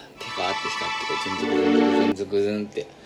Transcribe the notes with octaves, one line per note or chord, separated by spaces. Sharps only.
A5 B5 C#6 D6 E6
A#3 D4 F#4 A4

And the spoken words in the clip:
ペカーって光ってこうズンズクズンズクズンズクズンって